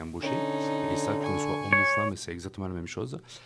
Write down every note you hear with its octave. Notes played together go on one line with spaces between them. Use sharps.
D3 C#4 D#4
G#5 C#6
C#5